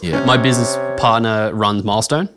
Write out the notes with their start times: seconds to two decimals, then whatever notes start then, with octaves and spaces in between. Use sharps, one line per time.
0.13 C3 C#4 C#5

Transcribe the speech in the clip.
Yeah. My business partner runs Milestone.